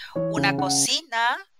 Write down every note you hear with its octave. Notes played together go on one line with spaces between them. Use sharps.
E3 C#5
C#3
C#3 F#5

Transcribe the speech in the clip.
una cocina